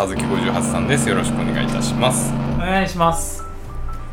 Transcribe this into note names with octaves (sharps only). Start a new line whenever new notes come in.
C#2 A#3